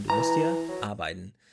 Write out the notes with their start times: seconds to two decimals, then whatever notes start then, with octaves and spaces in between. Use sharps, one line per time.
0.10 E3 A#5
0.69 F#3